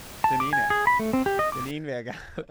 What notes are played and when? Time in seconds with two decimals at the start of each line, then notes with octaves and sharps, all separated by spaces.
0.24 A5
0.40 D6
0.53 G#5
0.70 G#4
0.87 B5
0.99 A3
1.13 C4
1.26 G4
1.39 D#5
1.52 D6